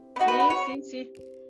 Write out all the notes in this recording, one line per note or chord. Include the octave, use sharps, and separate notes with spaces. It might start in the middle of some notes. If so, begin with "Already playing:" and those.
B3
D#4 F#4
B4
B4
C#5